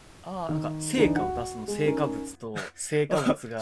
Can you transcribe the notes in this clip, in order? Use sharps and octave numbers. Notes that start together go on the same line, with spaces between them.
D#3
D3 E3 D4 D#4
F#4 F#5
G#3
C#4 D#4 A#4